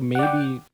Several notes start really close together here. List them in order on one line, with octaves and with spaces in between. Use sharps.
F#5 D5 G5 D6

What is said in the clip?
maybe